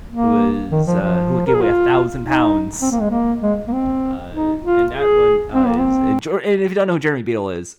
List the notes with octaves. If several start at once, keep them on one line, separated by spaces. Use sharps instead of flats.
A#3
D#3
F3
F3
A#4
G#4
F4
D#4
C4
A#3
G#3
A#3
G#3
A#3
C4
D#4
F4
G#4
C4
A#3
C4